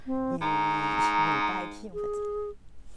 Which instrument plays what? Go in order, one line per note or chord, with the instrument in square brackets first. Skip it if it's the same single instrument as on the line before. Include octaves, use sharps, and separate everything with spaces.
[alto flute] C4
[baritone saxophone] G#2 [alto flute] A#5
[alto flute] G#4